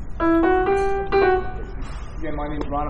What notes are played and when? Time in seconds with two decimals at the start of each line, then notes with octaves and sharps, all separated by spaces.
0.20 E4
0.43 F#4
0.66 G4
1.12 G4
1.22 F#4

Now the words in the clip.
Again, my name is Ron.